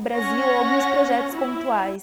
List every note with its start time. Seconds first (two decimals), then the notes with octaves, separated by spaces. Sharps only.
0.12 C#4 C#5 F#5 A#6
1.33 E4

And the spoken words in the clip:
Brasil ou alguns projetos pontuais.